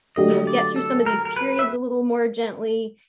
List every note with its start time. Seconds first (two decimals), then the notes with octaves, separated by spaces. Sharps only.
0.16 D3 F#3 A3 D4 G4 D#5
0.47 D5
0.76 A4
1.06 A#4
1.25 A#4
1.36 B4
1.59 E5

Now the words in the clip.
you know, get through some of these periods a little more gently?